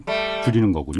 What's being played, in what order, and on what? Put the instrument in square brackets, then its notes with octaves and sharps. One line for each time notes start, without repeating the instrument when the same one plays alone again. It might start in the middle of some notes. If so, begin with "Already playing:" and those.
[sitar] G3 A3